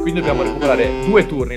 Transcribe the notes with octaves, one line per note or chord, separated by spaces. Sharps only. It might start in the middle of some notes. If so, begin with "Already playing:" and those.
Already playing: E4 G4
A2
B2
A2
D3
C3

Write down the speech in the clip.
quindi dobbiamo recuperare due turni,